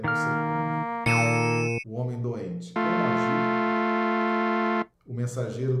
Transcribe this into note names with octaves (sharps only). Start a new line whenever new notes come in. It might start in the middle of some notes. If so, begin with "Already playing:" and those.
D#3 A#3 F6
A#2 D#3 A#3 A4 C#7 D#7 E7
A3 F4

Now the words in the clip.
não sei quando. O homem doente, como agir? O mensageiro